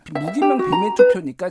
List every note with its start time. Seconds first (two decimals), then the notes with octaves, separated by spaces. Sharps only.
0.15 E5
0.28 E5
0.42 G4
0.59 F#4
0.72 A#5
0.99 B4